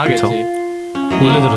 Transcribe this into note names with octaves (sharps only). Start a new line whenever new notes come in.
F4
C#4
E3 F#3 D#5
A#3 C#4